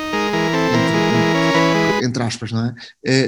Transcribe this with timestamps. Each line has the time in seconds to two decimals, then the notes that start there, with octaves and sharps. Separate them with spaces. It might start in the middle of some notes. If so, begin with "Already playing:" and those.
Already playing: D#4
0.13 G#3 A#4
0.33 E3 A#4
0.53 C4 A4
0.74 E3 A#4
0.94 G#3
1.14 E3
1.34 C#4
1.54 E3 B4
1.74 G#3